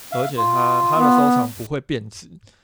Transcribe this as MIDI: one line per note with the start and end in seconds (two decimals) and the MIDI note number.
0.12 0.28 76
0.12 0.28 77
0.37 1.18 65
0.96 1.45 59